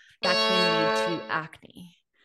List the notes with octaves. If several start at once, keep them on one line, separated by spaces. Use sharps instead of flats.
A3 C#5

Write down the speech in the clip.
that can lead to acne.